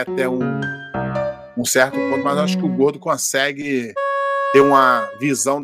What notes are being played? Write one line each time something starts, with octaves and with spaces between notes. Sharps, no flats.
F#3
C#3
G6
C2
D5
C#4 B4
F#3
C#5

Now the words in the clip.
até um, um certo ponto, mas acho que o gordo consegue ter uma visão